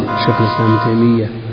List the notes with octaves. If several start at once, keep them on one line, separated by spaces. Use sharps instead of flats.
F4 B4 D#5 F5